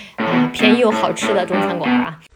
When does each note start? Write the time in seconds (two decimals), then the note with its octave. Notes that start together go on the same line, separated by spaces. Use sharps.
0.20 A2
0.30 B2
0.60 B2
0.92 A2
1.23 A2
1.53 G2
1.86 B2